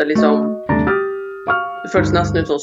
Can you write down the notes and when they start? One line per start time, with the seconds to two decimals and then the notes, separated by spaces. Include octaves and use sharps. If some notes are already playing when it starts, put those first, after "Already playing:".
0.15 A3 F#4 D#5
0.69 D#2 C3 G3 A3 D4 A#5
0.87 G4 D#6 F6 A6
1.47 F5 C#6 F6
1.97 D2 G2 D#4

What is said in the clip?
det liksom Det føles nesten ut som